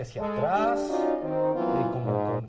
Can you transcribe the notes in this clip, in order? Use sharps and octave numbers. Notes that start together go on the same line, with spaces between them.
G#3 A4
D4 G4
C#4 D#4 F4 F#4 D5 D#5
D#3 C4 D#4
E3 F#3 A#3 B3 C#4 F4
G#2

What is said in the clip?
hacia atrás, eh, como con,